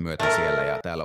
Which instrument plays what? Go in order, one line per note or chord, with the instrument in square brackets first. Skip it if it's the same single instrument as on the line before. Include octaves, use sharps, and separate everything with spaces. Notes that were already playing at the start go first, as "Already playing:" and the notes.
[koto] A3 A#4 [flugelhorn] E5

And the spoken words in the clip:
myöten siellä ja täällä